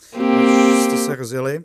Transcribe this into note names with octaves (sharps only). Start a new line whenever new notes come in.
A#3 C4 G4